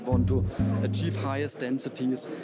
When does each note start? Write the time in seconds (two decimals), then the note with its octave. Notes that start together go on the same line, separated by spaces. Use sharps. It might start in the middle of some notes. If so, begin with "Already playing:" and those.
0.12 A1 F#2 F#3
0.59 G#2 G3 A3 C4